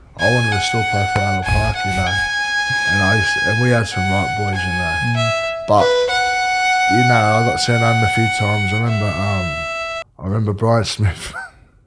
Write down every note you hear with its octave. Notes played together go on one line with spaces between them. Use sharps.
G#5
F#5
G#5
F#5
G#5
F#5
G#5
E5
B4
F#5
F#5
E5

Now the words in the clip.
I wanted to still play for Park, you know, and I used to- and we had some right boys, you know, but you know, I got sent home a few times. I remember, um, I remember Brian Smith.